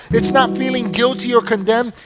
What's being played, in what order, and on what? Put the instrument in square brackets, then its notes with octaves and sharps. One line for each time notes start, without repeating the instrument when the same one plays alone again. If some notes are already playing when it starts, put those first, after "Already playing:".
[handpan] E3 G3 D#4 F#4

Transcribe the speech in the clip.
It's not feeling guilty or condemned.